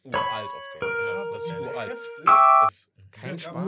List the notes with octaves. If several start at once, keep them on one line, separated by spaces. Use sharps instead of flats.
C#5 B5
A#4
E5 G5 C#6 D6 E6